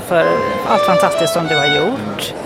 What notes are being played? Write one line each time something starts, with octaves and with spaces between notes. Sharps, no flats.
C5
D5
E5
F#5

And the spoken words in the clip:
för allt fantastiskt som du har gjort.